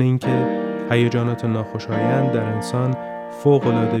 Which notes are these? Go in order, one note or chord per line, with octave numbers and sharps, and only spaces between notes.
E3 G3 A#3 D#4
F3 A#3 D4
D#3 F#3 A#3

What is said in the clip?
اینکه هیجانات ناخوشایند در انسان فوقالعاده